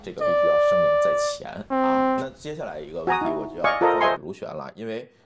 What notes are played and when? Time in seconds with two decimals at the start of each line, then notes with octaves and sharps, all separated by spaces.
0.22 D5
1.71 C4
3.07 F#4 G#5 A#5 D#6
3.21 D#4 E4
3.64 D5 D#5 F5 G#5 C#6
3.81 F4 A4 A#4 C5 D#5
4.00 C5 D#5 E5 G#5 C6 C#6